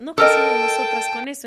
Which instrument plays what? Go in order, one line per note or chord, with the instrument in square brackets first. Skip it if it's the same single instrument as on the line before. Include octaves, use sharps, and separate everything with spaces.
[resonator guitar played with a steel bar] A4 A#4 D#5 [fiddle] G5 A5